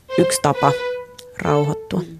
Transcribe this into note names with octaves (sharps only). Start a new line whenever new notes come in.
C5
B4
A4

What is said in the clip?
yksi tapa rauhoittua.